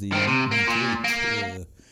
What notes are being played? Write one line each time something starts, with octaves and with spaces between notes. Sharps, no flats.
D#3 C4
C3
A#3
A#2
A#3